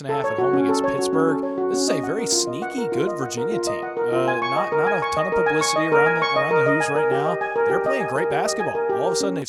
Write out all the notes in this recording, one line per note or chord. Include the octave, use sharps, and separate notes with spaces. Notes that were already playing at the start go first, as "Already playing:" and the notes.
A4
C#5
F#4
C#4
A4
C#5
F#4
C#4
A4
C#5
F#4
C#4
D#5
F#5
A#4
F4
D#5
F#5
A#4
F4
D#5
F#5
A#4
F4
D#5
F#5
A#4
F4
G#5
C#6
D#5
A#4
G#5
C#6
D#5
A#4
G#5
C#6
D#5
A#4
G#5
C#6
D#5
A#4
D#5
G#5
A#4
G4
D#5
G#5
A#4
G4
D#5
G#5
A#4
G4
D#5
G#5
A#4
G4
A#4
C#4